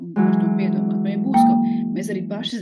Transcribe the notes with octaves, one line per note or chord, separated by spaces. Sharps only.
E3 F#3 G#3
A#3 G5